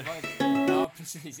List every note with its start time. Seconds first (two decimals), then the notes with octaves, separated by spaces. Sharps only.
0.24 E5
0.40 C#4
0.55 E5
0.68 F#4